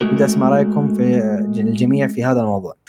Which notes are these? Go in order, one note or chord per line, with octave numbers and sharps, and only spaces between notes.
G#3 A3 F#4 A#4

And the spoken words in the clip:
ودي أسمع رأيكم في آه، الجميع في هذا الموضوع.